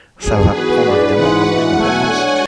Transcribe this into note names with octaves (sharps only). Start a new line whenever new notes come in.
D3 F#3 B3 D4 G#4
G#2 E3 B3 F#4 B4
A2 G#3 D4 G#4 D5
G#2 E3 G#3 F#5
E3 G#3 D4 F#4
E2 B2 F#3 A3 G#5
G#3 D4 F#4 A4 C#5